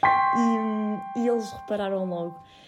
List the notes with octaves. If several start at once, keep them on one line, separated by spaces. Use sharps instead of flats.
G5 C6 C#6 B6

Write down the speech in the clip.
E, e eles repararam logo,